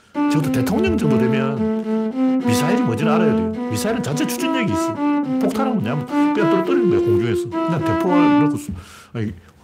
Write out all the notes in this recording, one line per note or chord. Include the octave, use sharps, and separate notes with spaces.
D4
C4
A3
A3
A3
A3
C4
B3
A3
B3
B3
E4
E4
D4
C4
A3
B3
D4
E4
F4
E4
E4
D4